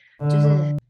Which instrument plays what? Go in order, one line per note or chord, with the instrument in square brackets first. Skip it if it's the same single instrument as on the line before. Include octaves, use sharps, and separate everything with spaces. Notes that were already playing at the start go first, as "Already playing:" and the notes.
[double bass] D3